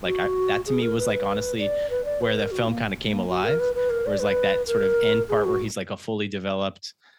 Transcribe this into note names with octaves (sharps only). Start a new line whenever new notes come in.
F#4
G#4
A#4
B4
D5
B4
D5
B4
A#4
F#4
A#3
G#3
A#3
F#4
A#4
B4
B4
A#4
D5
B4
A#4
G#4
F#4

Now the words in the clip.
Like I, that to me was like honestly where the film kind of came alive. Whereas like that sort of end part where he's like a fully developed,